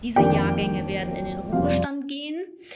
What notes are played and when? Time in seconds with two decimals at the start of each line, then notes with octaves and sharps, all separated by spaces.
0.16 F2 D#3 A#3 D4 G4 G5
1.52 F2 C3 G3 F4 F5
1.64 D5